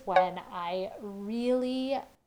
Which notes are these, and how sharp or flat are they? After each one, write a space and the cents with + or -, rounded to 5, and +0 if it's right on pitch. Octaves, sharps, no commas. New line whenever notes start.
C#5 -5 F#5 +0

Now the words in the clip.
when I really